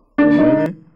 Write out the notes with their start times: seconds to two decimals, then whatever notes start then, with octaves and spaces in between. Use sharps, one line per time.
0.18 D4
0.39 D#4